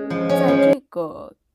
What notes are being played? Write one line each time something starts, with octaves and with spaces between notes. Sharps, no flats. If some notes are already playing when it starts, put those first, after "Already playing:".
Already playing: G#3 C#4
F3
C#4
F3